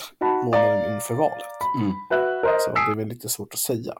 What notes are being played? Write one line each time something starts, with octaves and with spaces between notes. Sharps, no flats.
D#4 F#4 A5 B5
D5 F5 A#5
B5
F#4 B4 E5 F#6
A#4 C5 D#5
G#5 D#6 E6 B6 C7 D7